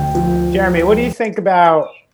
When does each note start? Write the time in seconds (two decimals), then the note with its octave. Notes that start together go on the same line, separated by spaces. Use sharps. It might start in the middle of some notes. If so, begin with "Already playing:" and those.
Already playing: D2 G5
0.15 F3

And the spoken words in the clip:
Jeremy, what do you think about